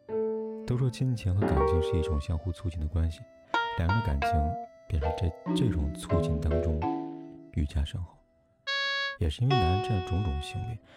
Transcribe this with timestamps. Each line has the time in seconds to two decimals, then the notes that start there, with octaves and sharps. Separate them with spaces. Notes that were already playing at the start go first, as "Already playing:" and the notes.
0.09 A3 A4
1.42 B1 F2 G4
1.57 G4 A#4 C#6
3.54 A#4
3.89 A#4
4.22 A#3
5.02 A#4 B4 D#5 F5 G5 A5
5.46 F3 D4 D#4 F#4
6.09 D#3 B3 G#4 D5 E5 C6
6.51 F4 G#4 B4 D5 E5
6.82 C#4 E4 F#5 A5
8.67 C#5
9.51 F#4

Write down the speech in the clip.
都说金钱和感情是一种相互促进的关系，两人的感情便是在这种促进当中愈加深厚。也是因为男人这样种种行为，